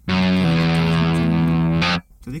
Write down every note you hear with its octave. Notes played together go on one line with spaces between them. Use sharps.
F#2
E2
F2